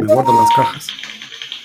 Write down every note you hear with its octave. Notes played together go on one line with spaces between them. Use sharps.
D#5
G5
A#5